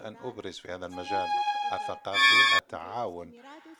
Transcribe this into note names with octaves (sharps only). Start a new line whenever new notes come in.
G#5
C#6 D#6 G#6 A6 D7